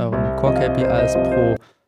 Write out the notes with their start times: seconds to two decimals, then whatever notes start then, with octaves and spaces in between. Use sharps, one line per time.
0.12 C2
0.46 C3 F3 D#5
0.56 F5
0.66 D#5
0.81 C2 C5
0.98 D#5
1.14 C3 F3 D#5
1.32 C5